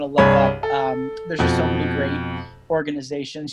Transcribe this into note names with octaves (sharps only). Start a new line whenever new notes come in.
C2 G2 G#4 C#5 B5
A4
F2 B2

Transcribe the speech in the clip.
to look up, um, there's just so many great organizations.